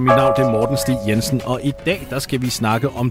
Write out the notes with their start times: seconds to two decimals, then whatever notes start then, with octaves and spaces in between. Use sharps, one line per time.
0.08 C#5 E5 G#5 D6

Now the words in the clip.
Mit navn det er Morten Stig Jensen, og i dag der skal vi snakke om